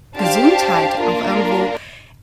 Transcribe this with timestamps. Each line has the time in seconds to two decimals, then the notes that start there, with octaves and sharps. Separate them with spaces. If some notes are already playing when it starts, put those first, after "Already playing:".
0.16 D4 G4 C5 F5 A5
1.00 A#3 D4 F4 A#4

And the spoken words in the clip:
Gesundheit auch irgendwo